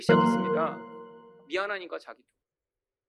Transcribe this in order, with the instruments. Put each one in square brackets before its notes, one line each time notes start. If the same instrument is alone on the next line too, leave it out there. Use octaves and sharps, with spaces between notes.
[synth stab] E3 F#3 A#3 A#4 C6 F#6